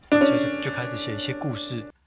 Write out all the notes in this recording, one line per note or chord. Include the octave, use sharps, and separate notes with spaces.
D4
C#4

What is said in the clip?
哦，就就开始写一些故事，